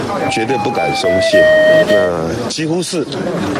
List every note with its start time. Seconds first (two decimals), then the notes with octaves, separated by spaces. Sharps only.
0.19 G5
0.48 G#5
0.75 G5
1.03 E5
1.31 D#5
1.88 D#5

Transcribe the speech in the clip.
绝对不敢松懈。那几乎是